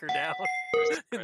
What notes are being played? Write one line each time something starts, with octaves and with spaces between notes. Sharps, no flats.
F#5
C7
A#4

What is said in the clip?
her down in